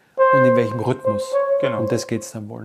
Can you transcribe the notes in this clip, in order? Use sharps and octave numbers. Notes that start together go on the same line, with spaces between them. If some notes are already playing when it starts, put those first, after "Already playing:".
C5
C5
C#5
C5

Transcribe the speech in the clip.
und in welchem Rhythmus. Genau. Um das geht es dann wohl.